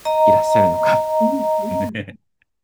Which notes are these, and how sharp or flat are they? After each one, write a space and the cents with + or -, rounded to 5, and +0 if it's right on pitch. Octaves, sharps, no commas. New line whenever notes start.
D#5 +10 A#5 -5